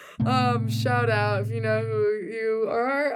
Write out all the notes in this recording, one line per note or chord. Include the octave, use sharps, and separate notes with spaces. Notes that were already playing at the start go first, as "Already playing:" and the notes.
A2 C3 A3 B3